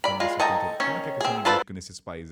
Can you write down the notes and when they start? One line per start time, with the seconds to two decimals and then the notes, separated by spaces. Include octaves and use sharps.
0.04 D5 B5
0.20 G#3 F4
0.40 A4 D#5 G5 G#5 A#5
0.80 D#3 C#4 C#5
1.21 C4 G#4
1.45 F4 A4 B4 C5 D5